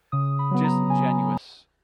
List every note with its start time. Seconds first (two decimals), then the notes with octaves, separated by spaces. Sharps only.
0.12 C#3 D#6
0.39 B5
0.51 F#3 B3
0.64 A#5
0.90 C#3 G#5